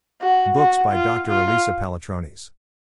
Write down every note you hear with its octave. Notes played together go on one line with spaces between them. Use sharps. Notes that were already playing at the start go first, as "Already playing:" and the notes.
F#4
F#4
F4
F4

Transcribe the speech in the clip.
Books by Dr. Alisa Palatronis.